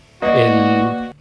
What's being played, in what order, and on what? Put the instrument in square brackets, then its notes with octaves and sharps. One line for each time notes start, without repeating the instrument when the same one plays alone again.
[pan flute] A#3 [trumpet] F#4 [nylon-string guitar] B4 D5 [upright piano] D#5